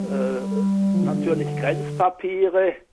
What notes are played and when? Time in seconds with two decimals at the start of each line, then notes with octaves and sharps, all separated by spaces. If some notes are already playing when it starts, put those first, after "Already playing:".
Already playing: G3
0.94 F3
1.03 D3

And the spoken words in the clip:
äh, natürlich Grenzpapiere,